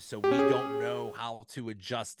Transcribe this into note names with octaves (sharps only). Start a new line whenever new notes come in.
G4
C#4
G#4